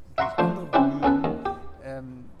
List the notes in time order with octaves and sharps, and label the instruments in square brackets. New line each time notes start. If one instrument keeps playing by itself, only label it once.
[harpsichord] E5 F#5 A#5 C6 C#6
F3 A3 D4 C5
C4 C#4 E4 G4 B4 D5
B3 C#4 A4 B4
D#2
G4